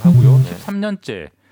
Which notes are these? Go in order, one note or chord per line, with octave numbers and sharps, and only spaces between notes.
F3
B2
C3